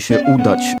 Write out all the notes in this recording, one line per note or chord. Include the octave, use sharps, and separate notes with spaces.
B3 C#4 D5
F5
B3 C#4 F#5